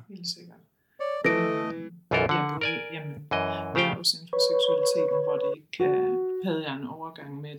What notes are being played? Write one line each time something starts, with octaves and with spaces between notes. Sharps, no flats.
C#5 D5
E3 A3 A4 D#5 A#6 D7
B1 F#2 E3 F4 A4 A#4
D3 F#5
A#4 D5 G#5
F#2 E3 D#5
C#3 A3 G4 F5 G5
B4 C#5
F#4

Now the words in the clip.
Helt sikkert. Øhm, ja, både, jamen, ja, også inden for seksualiteten, hvor det ikke kan, havde jeg en overgang med, at